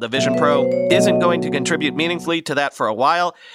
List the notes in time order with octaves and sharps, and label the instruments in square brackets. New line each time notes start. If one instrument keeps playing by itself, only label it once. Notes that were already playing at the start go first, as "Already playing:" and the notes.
[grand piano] B2 F#3 A3 [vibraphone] E5
[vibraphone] B4
C5
C#5
[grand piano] B2 F#3 A3 [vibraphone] D#5